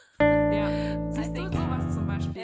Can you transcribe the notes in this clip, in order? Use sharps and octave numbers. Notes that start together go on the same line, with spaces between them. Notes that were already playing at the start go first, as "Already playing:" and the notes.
A1 D4
F#1 E2